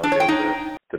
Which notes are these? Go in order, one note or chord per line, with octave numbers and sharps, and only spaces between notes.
D4
C#5
G5
D#4